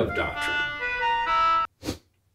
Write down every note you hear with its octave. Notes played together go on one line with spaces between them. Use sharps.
F5
D4
B4
A#5
E4